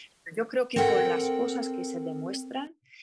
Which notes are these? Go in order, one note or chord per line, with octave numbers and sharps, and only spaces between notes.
C4 A4 A#4 F#5 G5